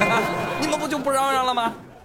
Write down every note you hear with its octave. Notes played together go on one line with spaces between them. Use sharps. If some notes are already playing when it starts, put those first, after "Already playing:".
F4